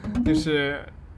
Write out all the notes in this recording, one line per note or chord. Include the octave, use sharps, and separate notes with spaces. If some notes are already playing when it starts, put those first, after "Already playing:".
G#3
B3
D#4
E3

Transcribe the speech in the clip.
就是